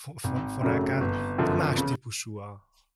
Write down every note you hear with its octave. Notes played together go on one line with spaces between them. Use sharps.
G#1
F#2 C#3 F#3 A3
G1
F#2 D3 F3
C#3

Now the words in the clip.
fonákát, ott más típusú a,